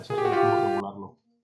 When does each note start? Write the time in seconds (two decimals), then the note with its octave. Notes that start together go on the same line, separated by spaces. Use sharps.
0.10 G#4
0.18 G4
0.25 F#4
0.32 F4 G4